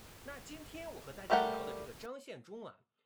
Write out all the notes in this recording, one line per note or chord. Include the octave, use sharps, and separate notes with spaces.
G3 A3 G4 A#4 F#5